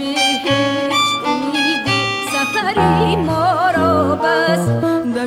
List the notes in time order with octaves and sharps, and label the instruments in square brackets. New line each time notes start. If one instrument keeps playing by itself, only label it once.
[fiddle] G5
C#4
D6
D4
G#5
G4
D#6
[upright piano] E2
[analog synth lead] F#2
A#4
F3
A#2
E4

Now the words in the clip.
هجر امید سحری ما را بس در